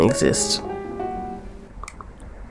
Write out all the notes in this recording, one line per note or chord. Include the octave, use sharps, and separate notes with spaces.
E3 C#5
G#2
G#4
G#2 G4
G#3
F#4
G3 G4
A#2
G4
A#2 F#4
G3
G3